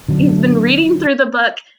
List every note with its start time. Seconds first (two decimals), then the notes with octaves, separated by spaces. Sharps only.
0.08 D3 F#3 A#3 D4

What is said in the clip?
he's been reading through the book